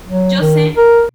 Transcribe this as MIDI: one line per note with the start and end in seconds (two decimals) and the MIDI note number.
0.08 0.36 54
0.41 0.67 51
0.77 1.05 70